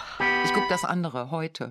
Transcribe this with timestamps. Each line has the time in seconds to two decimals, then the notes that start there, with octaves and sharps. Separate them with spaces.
0.20 B3 G4 B5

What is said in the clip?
Ich guck das andere heute.